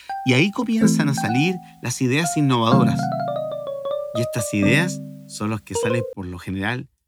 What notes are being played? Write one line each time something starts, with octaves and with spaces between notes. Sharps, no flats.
G5
E3 A3 C4
G5
F#5
F5
C3 D#3 F#3 A3 C4 F5
F5
F5
F#5
E5
F5
D5
D#5
D5
C#5
C#5
D5
D#5
D5
D3 G3 C4 D5
A#4
B4
C5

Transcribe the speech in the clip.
y ahí comienzan a salir las ideas innovadoras. Y estas ideas son las que salen por lo general